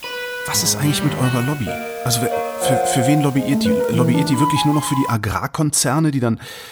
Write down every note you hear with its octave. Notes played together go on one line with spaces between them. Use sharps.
B4
G#2
G3
D#2
F#4
A#3 D#5 D7
A#4 C#5 D#5
F3 C5 F#5
G#3
A3
B4
A#4
E3
D4
B5
G#5
C6
B5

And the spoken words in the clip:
was ist eigentlich mit eurer Lobby? Also für, für wen lobbyiert die? Lobbyiert die wirklich nur noch für die Agrarkonzerne, die dann